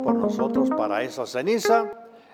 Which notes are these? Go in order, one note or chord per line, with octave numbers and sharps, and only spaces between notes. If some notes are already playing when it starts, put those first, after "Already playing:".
Already playing: C4
A#3
G#3
A#3
C4
D#4
G#4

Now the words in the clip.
por nosotros para esa ceniza,